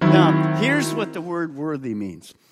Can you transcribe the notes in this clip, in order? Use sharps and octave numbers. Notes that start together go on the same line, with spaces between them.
D#3 F#3 C4 E4